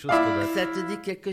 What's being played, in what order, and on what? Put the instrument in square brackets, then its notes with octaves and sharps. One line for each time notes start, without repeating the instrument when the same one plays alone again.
[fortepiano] E4 D5 F5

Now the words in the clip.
chose, cette date. Ça te dit quelque